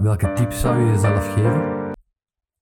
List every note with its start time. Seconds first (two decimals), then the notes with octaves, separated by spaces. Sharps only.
0.24 G2 D5
0.65 D3 G3 A#3
1.04 G2 D5
1.44 D3 G3 A#3 C5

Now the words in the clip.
welke tips zou je jezelf geven?